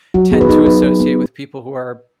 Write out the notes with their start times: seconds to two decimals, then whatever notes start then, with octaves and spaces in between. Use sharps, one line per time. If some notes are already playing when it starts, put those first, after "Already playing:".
0.14 F#3 F#4
0.32 B3 G#4
0.41 B4
0.49 D#4 G#4
0.66 F#3 B4
0.83 F#3
1.00 B3